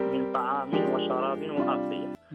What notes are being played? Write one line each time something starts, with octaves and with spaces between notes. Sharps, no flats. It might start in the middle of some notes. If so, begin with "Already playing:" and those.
Already playing: G3 C4 G4 A#4
F3 G#3 D4 G4 A#4
C3 G3 D4 F4